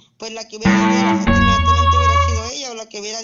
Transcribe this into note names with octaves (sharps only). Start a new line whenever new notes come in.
A2 G3
D1 F#2 A#3 C#5
E2